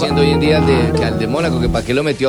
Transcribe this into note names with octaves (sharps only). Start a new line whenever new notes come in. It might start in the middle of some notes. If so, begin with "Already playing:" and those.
Already playing: F#3
E2 G#4
A#4
E2
G#4
D#3
F#3
E2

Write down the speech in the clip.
diciendo hoy en día al de, que al de Mónaco, que para qué lo metió